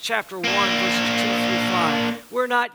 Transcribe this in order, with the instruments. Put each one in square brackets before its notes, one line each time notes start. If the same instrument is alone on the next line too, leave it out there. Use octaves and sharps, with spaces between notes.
[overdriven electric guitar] A#3 D4